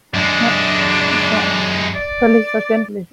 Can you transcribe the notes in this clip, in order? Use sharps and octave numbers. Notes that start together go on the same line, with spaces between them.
F#2 G#3 D4
D5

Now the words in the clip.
Ja, ist schon auch völlig verständlich.